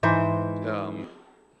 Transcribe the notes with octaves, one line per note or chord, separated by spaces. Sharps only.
G#2 E3 C5